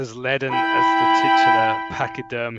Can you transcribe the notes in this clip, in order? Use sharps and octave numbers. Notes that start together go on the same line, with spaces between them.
E4 G5 B5